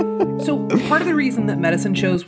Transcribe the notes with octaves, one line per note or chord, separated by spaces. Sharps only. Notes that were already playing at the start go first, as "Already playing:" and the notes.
Already playing: G#3 A4
C#3
G#3
C#3
G#3
C#3
G#3
C#3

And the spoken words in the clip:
so part of the reason that medicine shows